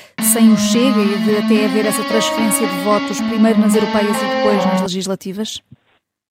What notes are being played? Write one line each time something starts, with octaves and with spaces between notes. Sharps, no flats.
A3
G#3
G#3
A3
A3
C4
C#4
D#4
C#4
C#4
C#4
A3
G#3
A3
C4
F#3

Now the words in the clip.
sem o Chega e de até haver essa transferência de votos primeiro nas europeias e depois nas legislativas?